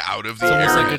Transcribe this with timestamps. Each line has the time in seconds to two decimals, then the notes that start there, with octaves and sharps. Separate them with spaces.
0.42 F3 A4 F5
0.66 B3 D#4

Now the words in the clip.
out of the. It's almost like a